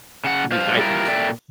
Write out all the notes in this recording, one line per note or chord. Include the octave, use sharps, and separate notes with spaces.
C#3 F#5
G2 C5 F5
G3 E4 F4 A#4
A#2 A4 D5 E5 G5